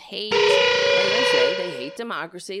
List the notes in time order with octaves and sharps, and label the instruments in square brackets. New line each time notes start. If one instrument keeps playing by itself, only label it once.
[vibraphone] G#4 [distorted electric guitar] A#4 B4
[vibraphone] C#5